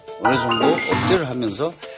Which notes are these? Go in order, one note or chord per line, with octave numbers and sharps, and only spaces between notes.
D#5 G5 A#5 B5 F6 F#6
C6 D#6 F7
A3 A#3 C4 C#4 F4 G4
C7
C#2 G2 B2
G#1 G#2 B2